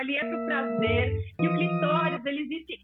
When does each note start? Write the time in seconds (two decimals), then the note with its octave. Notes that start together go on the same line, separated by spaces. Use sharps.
0.22 A#3 E5
0.84 E2 G2 A4
1.39 E3 F3 F4 D#5 D#6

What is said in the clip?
ele é para o prazer. E o clitóris ele existe